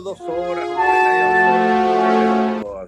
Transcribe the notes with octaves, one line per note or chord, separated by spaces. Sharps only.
F4 G#4
F#4 A5 B6 D7 E7
F3 A3
C#4